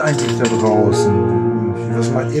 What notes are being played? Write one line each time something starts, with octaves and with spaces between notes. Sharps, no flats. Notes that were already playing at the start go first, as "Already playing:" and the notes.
Already playing: F3
A#2
F3
F3
A#2
F3 G#4
A#2
F3
F3
A#2
A#2
A#2